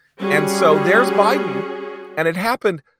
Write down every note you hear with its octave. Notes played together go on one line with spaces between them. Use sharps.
G3 C#4 F#4 G#4